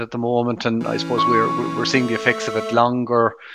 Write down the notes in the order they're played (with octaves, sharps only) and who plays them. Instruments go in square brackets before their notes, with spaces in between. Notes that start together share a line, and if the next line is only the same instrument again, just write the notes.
[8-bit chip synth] E3 C#4
[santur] C#6
[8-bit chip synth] A3 E5